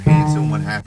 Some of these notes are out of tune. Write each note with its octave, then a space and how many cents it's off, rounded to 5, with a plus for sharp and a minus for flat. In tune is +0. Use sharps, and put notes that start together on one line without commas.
D#3 -45